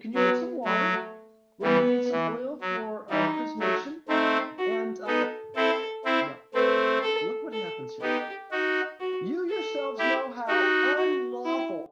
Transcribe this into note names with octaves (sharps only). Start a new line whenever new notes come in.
F#3 B3
F#3 A3
E3 G3 B3
E3
F#3
E3 G3 D#4
F#3 A3
A3 C4 D#4
F#4
B3 D#4 A4
C4 E4 A4
C4 E4
A3 C4 B4
A4
A4
B3 D#4 G4
D#4 F#4
F#4
A4
E4 G4
D#4 F#4 G4
F#4
E4